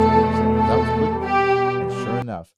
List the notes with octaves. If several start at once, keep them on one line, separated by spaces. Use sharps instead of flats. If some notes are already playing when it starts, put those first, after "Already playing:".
Already playing: E2 B2 A3 A4
A4
B2 G3 G4
G4